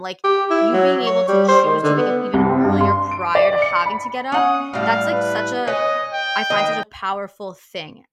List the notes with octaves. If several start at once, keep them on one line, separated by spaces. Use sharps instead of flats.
G4
E4
F#3
C#5
G3
C5
D#3
D3
B3
C2
C4
G2
C6
D7
D5
C#7
B5
C#4 F#5 D#6
A2 G3 E4 F5
B4
B4 C#5 D#5 G#5
G5
D#3 B4 D#5